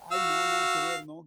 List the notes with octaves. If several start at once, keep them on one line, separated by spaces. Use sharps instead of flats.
F#4 F5 E6